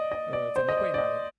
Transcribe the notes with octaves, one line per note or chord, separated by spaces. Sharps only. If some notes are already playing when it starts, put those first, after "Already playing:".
Already playing: D5 D#5
D#5
D5
C5
D#5
D5
D5
D#5